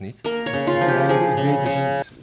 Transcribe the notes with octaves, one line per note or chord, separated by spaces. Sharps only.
A#3 A#4
C#5
C#3
F4
F3
G4
F3 G#4
C#3
C#3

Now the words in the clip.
niet? Ja, ik, ik weet het niet.